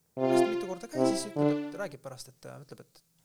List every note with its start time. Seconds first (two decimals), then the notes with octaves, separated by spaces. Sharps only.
0.17 C3 F4
0.96 C3 E4
1.36 D3 D4